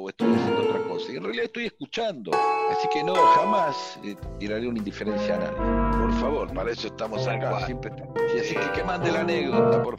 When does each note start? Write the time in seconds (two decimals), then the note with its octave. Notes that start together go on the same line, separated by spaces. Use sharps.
0.20 E3 G#3 A#3 B3 C#4 F4
0.33 G#2 C3 E3 F3 G3
0.47 A#4
0.63 A4
2.32 F#4 A4 G#5
3.15 F#3 E4 B4
5.07 G#3 C5
5.58 G1 A#3 E4
7.16 C3
8.16 A#4
8.56 D4 G4 B4 F5
9.01 C#3 F3 G3
9.53 B2 D3 A3 A#3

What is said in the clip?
o estoy haciendo otra cosa. Y en realidad estoy escuchando. Así que no, jamás eh, tiraré una indiferencia a nadie. Por favor, para eso estamos acá. Siempre. Sí, así Sí. que que mande la anécdota, por